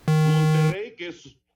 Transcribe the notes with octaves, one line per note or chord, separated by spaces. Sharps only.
D#3